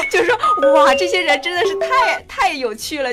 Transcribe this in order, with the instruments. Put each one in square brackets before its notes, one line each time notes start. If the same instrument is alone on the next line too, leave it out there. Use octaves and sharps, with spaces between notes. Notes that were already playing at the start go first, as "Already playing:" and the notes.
[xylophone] C#7
D#6
C#5
F7
G5
G4
E5
F#6